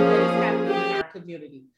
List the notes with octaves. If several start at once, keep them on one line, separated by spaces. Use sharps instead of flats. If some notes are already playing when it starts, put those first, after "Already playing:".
Already playing: F3 A#3 C#4 G#4
G4